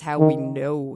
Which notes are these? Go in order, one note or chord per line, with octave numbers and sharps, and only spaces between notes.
D#3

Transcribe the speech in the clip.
how we know,